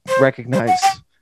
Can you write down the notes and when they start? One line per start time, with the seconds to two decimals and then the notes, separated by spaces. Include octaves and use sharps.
0.08 C5
0.53 C5
0.67 F#5
0.82 G5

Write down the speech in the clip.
recognize